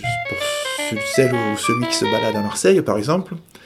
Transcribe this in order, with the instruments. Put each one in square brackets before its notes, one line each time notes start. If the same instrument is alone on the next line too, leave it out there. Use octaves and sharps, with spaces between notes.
[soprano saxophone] F5
C#5
D5
C5
D4
C#5
E5
C#4
D6
E4
A#4
A5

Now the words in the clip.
pour celle ou celui qui se balade à Marseille, par exemple,